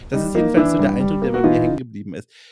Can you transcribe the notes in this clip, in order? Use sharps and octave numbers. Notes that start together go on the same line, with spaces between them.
G3 D#4
A#3 D#4
E3 D4 E4
G2
G3
A#3
F#4
E3 D#4 F4